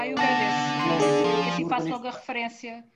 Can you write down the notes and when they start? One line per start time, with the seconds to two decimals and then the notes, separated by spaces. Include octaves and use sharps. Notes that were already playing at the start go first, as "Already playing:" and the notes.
0.17 B3 D4 F#5 A5 A#6
0.79 C6
1.00 G#4 D5
1.24 F3